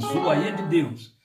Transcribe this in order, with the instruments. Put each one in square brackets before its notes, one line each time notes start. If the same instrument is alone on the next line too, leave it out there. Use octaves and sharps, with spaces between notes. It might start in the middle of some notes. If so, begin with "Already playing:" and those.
[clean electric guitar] G#4
C#4
F#4
A4
G3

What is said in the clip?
sua aí é de Deus,